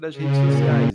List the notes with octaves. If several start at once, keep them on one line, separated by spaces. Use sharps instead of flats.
C#3
A#2